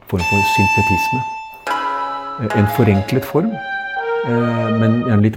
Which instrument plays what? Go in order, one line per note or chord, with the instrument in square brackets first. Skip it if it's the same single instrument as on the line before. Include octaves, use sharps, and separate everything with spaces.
[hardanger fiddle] A5
[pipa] C#3 B5 [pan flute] E6
[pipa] G#3
[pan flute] F5
C#5
[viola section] G5
A#4
D#5